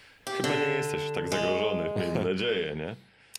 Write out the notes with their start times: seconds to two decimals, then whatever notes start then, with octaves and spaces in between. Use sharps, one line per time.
0.27 G4
0.44 D3
1.32 G#3